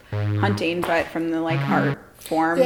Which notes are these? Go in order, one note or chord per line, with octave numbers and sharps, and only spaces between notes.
G#2
C#3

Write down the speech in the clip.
hunting, but from the like art form Mm.